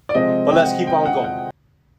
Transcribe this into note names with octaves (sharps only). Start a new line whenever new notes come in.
D5
C3 F3 G#3 C4 D#5
G5
F#5
G5
F#5
F#5